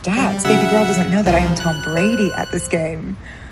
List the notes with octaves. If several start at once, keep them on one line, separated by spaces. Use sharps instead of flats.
G3
C#3 F#3 E5 F#5 E6
C2 F3
F#6
C5 E7